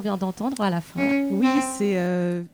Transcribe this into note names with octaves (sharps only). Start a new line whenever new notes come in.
C#4
C4